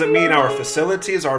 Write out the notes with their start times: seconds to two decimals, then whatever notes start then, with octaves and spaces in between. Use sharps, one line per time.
0.05 A4
0.16 E5
0.27 C#4
0.37 C#5
0.48 G#4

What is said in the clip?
it mean our facilities are